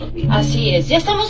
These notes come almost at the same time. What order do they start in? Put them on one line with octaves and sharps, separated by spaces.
C#3 A3 B3 D4